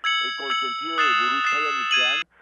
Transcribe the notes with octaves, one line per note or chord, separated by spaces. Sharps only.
E6 G#6 C#7 F#7
E6 G#6 C#7 F#7
D#6 F#6 A6 C7 E7
D#6 F#6 A6 C7 E7
G#6 D#7 F#7